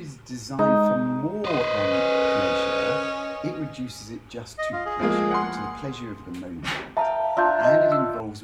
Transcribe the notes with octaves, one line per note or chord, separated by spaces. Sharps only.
G#3 D#4
B4 C5 D#5
C#4
D#5
F4
G#4
F3 G#3 A#3
F#5 C6
B4 E5 F5 G5 A5 A#5
D4 F4 E5 F5 G6
D#5
E6